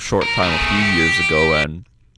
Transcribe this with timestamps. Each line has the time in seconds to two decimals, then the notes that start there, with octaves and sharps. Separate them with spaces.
0.22 A#4
0.43 A3 G#4
0.82 G4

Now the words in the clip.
short time a few years ago, and